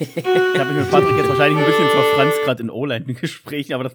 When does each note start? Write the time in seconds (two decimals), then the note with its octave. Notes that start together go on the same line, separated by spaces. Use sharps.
0.25 F#4
0.89 G4
1.55 D4 A4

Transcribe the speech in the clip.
da habe ich mit Patrick jetzt wahrscheinlich ein bisschen verfranst gerade in O-Line-Gesprächen, aber das